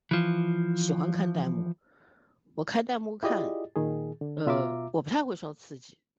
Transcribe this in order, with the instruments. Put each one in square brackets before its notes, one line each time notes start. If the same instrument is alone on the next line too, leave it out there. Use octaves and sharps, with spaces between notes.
[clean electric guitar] E3 F3
[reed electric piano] E4 F4 G4 G#4 D5 D#5
A#2 D#3 G#4
D3
B2 F4 E5 A#5 D6